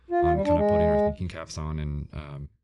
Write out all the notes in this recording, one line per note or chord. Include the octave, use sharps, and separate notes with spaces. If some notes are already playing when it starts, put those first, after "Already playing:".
F4
F4
G3
D4
G#3